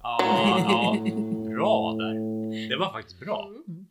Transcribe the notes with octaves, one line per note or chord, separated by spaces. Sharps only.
A2 F#3